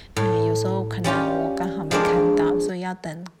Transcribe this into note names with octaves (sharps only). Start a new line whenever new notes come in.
A2
G3 C#4 F4 G4
F3 G#3 A#3 C4 D4